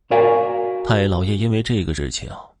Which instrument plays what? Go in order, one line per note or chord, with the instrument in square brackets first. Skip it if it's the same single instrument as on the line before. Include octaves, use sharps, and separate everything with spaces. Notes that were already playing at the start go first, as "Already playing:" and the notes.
[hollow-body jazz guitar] F#4 A#4 D5 F5 G#5